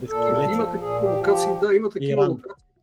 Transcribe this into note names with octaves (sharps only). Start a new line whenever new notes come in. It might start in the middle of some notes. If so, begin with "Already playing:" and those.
A#2 A4
F3
A#2 G#4
G4
F3
G4